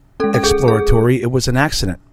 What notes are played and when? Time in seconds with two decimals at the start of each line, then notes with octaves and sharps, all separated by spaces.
0.20 C#4 A4
0.24 G#3
0.34 A4
0.44 G#4
0.68 G#4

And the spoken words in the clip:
exploratory, it was an accident.